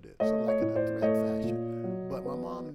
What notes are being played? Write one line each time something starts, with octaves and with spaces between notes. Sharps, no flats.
A3 C#5 D#5
C#5 D#5
A2
C5 D5
A3 C#5 D#5
A#2
F#3
B3